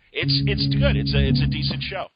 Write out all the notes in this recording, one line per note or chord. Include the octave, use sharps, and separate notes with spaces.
C#3
C#2
C#3
C#2
C#3
C#2
C#3 B3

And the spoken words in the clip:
It's it's good. It's a it's a decent show.